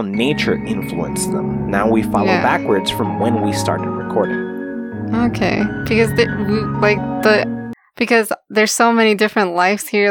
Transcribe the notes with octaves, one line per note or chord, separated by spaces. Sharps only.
C#2 C#7
A#6
A#3
C#7
C#3
D#7
C#2 C#7
F#3
C#2
G#1
G#2
A#3
C#4 D#7
C#7
C#4
C#7
G#3
A#5
G#2 A#5
G#5
G#2
G#5
C#4 G#5
F#3 A#5
A#3 D#6
F#3 F#6
A#3 G#6
C#4
A#3
G#2
A#1
G#2
C#3 F#6
F#1
F#2 A#6
G#6
C#2 F#6
C#3 D#6
A#3 A#5
C#4 F#5
A#2 G#6
A#3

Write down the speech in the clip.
nature influenced them. Now we follow Yeah. backwards from when we started recording. okay because the, we, like the because there's so many different lives here.